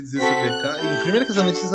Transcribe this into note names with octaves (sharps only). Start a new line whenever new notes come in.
C4 F#4 A4 B6
F#6
A3 E4 G4 G6
D4 F#4 A4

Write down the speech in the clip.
dizer sobre o BK? Em primeira que essa notícia